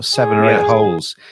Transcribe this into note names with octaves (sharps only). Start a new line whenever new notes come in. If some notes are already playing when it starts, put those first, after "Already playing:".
G#4